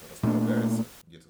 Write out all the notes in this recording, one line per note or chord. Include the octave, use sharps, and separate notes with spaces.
A#2 A3 B3 D4